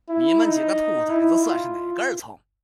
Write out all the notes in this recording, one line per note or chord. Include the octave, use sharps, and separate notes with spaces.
E4
D#4
E4
F4